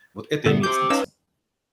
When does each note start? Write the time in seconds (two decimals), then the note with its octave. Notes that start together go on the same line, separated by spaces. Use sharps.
0.46 A#2 D3 A3 B3
0.63 G4 C5 D6 G6
0.90 C#4 D#4 B4 F5 E6